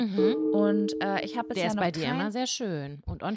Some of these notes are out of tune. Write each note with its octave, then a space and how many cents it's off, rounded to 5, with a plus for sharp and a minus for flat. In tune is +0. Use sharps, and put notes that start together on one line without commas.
D#4 +0 A4 +0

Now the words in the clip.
Mhm. Und äh, ich habe jetzt Der ist noch bei dir immer sehr schön und on